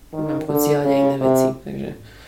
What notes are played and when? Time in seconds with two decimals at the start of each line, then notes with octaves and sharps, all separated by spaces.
0.13 D#3
0.49 D3
0.85 C#3
1.21 C3